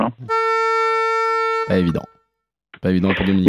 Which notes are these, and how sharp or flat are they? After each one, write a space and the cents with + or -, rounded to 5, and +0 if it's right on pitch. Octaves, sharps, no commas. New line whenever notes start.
A4 +40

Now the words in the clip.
Hein. Pas évident. Pas évident pour Dominique.